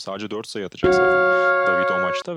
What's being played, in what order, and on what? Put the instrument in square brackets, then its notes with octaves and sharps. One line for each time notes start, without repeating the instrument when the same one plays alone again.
[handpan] F#4 [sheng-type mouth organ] C#5 [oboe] F5